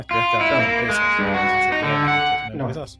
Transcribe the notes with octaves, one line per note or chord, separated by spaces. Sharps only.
F4
E4
A#3
G#3
G2
F#4
D#4
D3
F#5